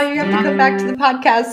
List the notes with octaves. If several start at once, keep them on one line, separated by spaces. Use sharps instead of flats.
G3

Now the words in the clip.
you have to come back to the podcast